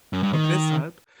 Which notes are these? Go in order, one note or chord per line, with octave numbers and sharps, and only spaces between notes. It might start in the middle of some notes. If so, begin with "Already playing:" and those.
F#2
G2
D#3